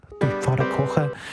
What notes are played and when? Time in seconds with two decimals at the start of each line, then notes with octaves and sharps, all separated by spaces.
0.12 G#4
0.21 G3 B3 D4 G4
0.60 G3 C4 G4 B4 C5
0.70 G#4
0.79 B4